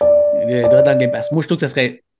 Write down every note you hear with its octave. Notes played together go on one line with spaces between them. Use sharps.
D5
D5